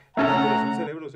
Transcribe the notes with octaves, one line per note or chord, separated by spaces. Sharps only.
A3 C#4 A4 F#5 A#5